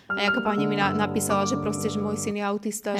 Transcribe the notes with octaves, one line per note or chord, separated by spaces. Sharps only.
G3 F6
F6
A#3
E6
D3
G2 E6
G3
A#3 D6
D3
G2
G3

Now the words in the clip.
A nejaká pani mi na, napísala, že proste, že môj syn je autista, hej.